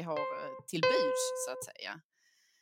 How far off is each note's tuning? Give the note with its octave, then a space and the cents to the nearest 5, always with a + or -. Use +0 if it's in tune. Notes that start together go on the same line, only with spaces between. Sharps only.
C5 +0
C5 -45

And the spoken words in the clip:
har eh, till buds så att säga.